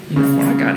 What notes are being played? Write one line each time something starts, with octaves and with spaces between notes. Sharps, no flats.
C#3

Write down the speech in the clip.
you know, when I got